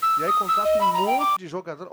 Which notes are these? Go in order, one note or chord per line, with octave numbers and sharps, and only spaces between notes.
E6
D#6
E6
D#5
B5
A#5
G5
D6